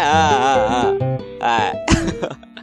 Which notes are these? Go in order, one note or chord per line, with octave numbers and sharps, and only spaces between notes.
F#2
G#4
C5
C4
G4
C3
B4
A#4
E5
E4
A#4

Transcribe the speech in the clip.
ああ、ああ、はい。